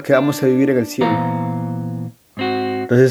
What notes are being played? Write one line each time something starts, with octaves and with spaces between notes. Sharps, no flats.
D4
A#2 E3 B3 C5 F5 A#5
G#2 C4 F#4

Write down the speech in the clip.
que vamos a vivir en el cielo. Entonces